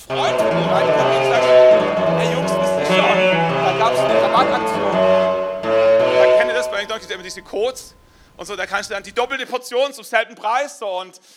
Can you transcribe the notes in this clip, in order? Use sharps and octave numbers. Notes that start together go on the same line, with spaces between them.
C3
B2
A2
E2
F#2
B2
D3
C3
B2
A2
G2
F#2
E2
F#2
D3
F#3
G3
F#3
E3
C3
B2
C3
A2
B2
A2
G2
A2
A2
G2
F#2
A2
B2